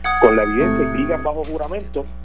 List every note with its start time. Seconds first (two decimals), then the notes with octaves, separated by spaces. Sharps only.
0.04 F#5 D#6 G#6 C#7
0.59 A2 C3 A3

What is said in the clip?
con la evidencia y digan bajo juramento